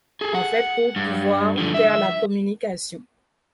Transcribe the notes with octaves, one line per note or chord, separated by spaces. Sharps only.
G#4 A4
F#5
G2
D3 F3
E5